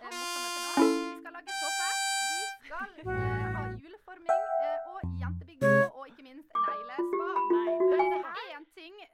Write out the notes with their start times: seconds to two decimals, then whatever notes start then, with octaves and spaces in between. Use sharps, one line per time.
0.12 F4
0.77 C#4 E4 A4
1.49 G5
3.05 A1 G2 F#4
4.29 E5 F#5 G5
5.04 F2
5.62 C3 G#3 C#5
6.55 D6
6.68 D5
6.98 F4
7.13 G4
7.36 B5
7.50 F4
7.67 E5
7.80 F#4
7.99 G#5